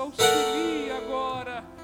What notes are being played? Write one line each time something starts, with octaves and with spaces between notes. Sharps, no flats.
A3 F#4 A#4 D5 F#5